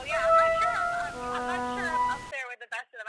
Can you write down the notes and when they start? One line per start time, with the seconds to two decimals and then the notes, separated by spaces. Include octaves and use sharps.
0.11 E5
0.63 F5
1.13 B3
1.89 B5